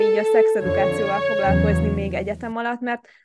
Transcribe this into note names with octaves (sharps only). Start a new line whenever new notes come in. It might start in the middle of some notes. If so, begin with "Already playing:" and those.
Already playing: A4
F2 D3 F3 C#5
E2 C#3 F#3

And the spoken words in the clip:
így a szexedukációval foglalkozni még egyetem alatt, mert,